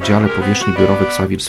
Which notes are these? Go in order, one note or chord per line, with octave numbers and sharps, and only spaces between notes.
C#3 G#3 C#4 E4 F#4 C5
G#3 C#4 G4 A#4
B3 C4
F#4
B3 D5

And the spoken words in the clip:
dziale powierzchni biurowych Savills